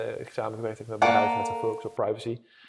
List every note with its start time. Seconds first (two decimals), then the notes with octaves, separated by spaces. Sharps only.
1.02 A#3 A4 A#4 D5 F#5